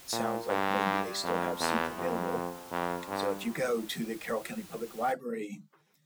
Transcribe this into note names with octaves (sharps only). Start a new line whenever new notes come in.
A#2
G2
F2
E2
F2
F2
G2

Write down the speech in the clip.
It sounds like maybe they still have seats available. So if you go to the Carroll County Public Library